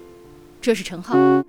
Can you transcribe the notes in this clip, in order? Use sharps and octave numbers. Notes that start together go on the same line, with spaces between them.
C#3 F#4